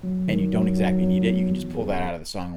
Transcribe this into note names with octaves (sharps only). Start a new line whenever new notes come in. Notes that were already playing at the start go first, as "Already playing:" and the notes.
F#3
D#3
F#3
F#3
F#3
B3
E3
G#4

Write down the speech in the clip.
and you don't exactly need it, you can just pull that out of the song